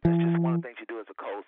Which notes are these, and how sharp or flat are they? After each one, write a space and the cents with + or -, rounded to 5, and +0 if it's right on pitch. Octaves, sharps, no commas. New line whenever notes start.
E3 +45